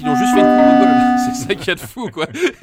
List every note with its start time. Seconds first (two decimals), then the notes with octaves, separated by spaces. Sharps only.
0.01 B3
0.33 D4 G4 D#5
0.58 C#4 D#5